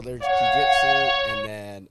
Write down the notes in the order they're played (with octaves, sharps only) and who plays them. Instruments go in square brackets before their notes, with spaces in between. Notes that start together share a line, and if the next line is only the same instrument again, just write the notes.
[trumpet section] C#5 [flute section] F5 F#5